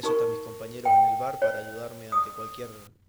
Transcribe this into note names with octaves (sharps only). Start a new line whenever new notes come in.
D#4 A#4 C#6
G5
C#5
D#6